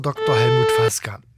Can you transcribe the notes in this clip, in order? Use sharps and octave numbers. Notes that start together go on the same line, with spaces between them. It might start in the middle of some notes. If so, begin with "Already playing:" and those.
A4